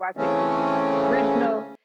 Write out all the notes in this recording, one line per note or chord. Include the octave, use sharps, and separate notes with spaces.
C#3 E3 A3 C4 C#4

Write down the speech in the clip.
why couldn't you pick something original?